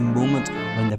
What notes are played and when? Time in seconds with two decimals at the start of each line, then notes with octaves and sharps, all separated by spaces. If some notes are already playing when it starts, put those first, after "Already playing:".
Already playing: C#3 F3 G#3 D4
0.21 G#4
0.56 A2 F3 A3 A4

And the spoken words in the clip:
moment when the